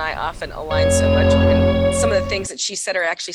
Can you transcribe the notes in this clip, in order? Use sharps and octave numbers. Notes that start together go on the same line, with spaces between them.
F1 C#5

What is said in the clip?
I often align so much, and some of the things that she said are actually